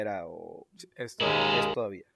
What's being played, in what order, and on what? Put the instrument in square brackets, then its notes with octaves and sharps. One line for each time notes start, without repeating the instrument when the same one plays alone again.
[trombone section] D#2 G#3 A#4 [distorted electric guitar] C#4 E4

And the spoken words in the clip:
era, o Esto es. es todavía.